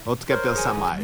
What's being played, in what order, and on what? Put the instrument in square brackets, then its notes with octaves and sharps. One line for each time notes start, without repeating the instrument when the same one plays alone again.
[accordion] A#4 C5 [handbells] C#5
[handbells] G#4 G#5
[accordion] D3 E3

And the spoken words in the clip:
Ou tu quer pensar mais?